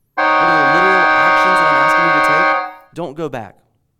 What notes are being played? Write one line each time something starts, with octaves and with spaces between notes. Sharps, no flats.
D#4 C5 C#5 F#5 G5 C6